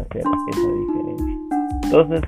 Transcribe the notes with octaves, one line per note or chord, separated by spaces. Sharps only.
D4 C6
F4
D#4
D#4
D4 F#5
D4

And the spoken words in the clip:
hacer esa diferencia? Entonces,